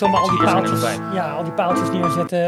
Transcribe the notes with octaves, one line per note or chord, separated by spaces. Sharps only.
A5
C6
D6
A2 E3 A3 E6
A2 A3 C4 D6
D6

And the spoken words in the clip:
niet zomaar al die, paaltjes, ja, al die paaltjes neerzetten...